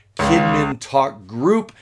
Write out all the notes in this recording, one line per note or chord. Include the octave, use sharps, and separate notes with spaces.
C#2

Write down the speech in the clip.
Kidmin Talk group.